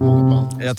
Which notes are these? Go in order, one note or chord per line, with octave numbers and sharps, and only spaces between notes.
C3